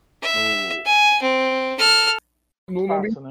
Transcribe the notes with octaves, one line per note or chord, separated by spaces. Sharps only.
E5
G#5
C4
A4 F6